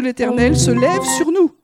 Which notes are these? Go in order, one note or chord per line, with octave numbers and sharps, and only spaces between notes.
B3
D#2
C3
F3
C6
C4
A#5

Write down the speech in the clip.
l'Éternel se lève sur nous.